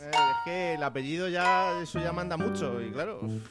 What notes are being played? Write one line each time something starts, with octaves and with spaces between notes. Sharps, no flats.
F#5 A#5 F6
D#5 B5
D#2 D#5 A5
G2 G3 F#4 D6 G6
A2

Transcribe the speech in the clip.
Eh, es que el apellido ya, eso ya manda mucho y claro,